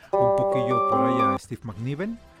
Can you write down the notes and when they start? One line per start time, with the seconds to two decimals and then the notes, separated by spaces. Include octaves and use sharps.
0.13 G3
0.51 C#5
0.71 D6
0.92 C4
1.19 D6